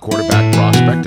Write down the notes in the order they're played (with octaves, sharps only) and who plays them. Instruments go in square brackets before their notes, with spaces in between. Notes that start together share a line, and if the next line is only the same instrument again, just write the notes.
[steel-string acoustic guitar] E4
A2
E3
B2